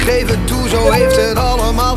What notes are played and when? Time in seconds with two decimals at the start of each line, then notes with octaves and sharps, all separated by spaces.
0.84 C#5
0.92 A5
0.99 C5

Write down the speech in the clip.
geef het toe, zo heeft het allemaal